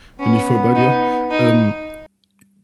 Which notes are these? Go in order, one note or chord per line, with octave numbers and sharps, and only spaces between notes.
B3 C#4
D#4
D#4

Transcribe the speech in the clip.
Bin ich voll bei dir. Ähm,